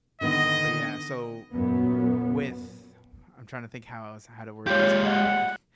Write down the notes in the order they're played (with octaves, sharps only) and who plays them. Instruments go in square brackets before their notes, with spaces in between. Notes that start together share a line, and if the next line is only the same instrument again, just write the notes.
[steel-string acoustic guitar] D3 D#3 B3 [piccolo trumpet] D#5
[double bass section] F#2 A#2 B3
[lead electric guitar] G#3 G4 [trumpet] F4 [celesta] C#5 G6
[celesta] D#5 [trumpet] F#5